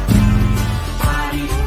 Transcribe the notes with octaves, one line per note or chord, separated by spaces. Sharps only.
A1 G#3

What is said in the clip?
Pare,